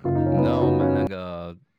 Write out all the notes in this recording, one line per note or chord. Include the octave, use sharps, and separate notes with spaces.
F#1 F4
D#4
C#4
C#3 B3 D#4
F#1 D#4 F#4
C#4 F4